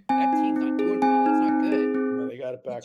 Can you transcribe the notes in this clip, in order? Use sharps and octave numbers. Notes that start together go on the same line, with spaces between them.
C4 G#5
D#4
C4
G#4
C4 G#5
D#4
C4
G#4
C4